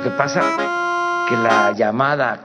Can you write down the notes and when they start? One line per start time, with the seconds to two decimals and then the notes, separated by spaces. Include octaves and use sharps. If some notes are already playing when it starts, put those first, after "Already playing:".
Already playing: C#4
0.40 G#3 C#4 E4
0.58 G#3 C#4 F4
1.49 G#3 C#4 F4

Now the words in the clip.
que pasa que la llamada